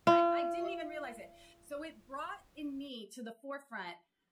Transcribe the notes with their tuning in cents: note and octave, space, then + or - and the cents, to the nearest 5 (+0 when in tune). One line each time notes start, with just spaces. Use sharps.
F4 -40